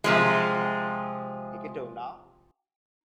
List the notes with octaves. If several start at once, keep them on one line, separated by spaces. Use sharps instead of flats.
C3 F3 G#3